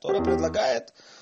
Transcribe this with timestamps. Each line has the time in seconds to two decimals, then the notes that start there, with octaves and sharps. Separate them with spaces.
0.09 G4
0.18 E2
0.27 G4